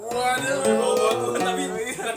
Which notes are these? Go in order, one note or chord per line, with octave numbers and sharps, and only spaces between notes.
D#2
C#3
A3
D#5
A#2
F#3